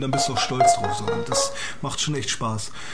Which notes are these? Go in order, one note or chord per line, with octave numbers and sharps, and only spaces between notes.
F5
F#5
F5
G#4
A#4
C#5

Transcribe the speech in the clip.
dann bist du auch stolz drauf. So. Und das macht schon echt Spaß.